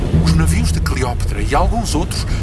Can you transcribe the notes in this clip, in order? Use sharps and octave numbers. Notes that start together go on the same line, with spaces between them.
D#2 E3